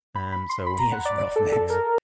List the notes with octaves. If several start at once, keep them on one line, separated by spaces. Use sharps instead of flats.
B5
B5
C6
B5
A#5
F#5
D5
D5
A4
A4
A#4